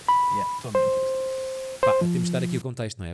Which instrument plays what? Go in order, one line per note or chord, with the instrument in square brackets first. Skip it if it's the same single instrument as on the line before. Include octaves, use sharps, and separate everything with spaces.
[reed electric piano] B5
C5
C5
F3